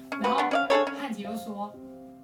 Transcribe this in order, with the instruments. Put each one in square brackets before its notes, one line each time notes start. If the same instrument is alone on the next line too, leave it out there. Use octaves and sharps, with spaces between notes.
[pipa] C#4
F#4 B4
B3 D4
C#4 D5 F5
D4 G#4 A4 C#5
C#4